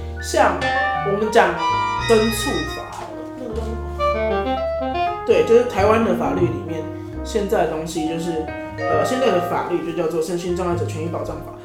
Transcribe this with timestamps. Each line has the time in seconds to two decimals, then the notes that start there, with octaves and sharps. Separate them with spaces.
0.17 F#6 A6
0.33 C#4 F#4
0.62 C4 A6
0.94 D#3 F#5
1.57 B5 D6
1.98 B1 D#6 A#6 B6
3.99 D5
4.14 A3
4.30 G3
4.45 C4
4.57 E5
4.81 C4
4.94 F4
5.79 F#2
6.03 A#3
6.24 F1 C#4
6.38 F2 B2
7.97 F#5
8.78 A#4 C#5 F5 D#6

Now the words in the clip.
像我们讲侦促法好了？对，就是台湾的法律里面，现在的东西就是，呃，现在的法律就叫做《身心障碍者权益保障法》。